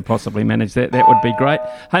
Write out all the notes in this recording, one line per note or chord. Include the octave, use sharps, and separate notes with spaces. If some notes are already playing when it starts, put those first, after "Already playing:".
B3 D#5 F#5 A5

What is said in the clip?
possibly manage that, that would be great. Hey,